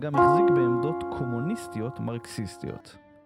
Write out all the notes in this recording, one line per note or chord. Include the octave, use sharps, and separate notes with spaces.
C#4 F4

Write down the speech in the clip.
גם החזיק בעמדות קומוניסטיות מרקסיסטיות.